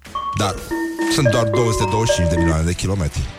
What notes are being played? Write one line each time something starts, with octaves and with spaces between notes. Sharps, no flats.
C#6
B4
E4
E4
D5
F#4
A#5
D5
E4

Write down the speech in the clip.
dar, sunt doar 225 de milioane de kilometri.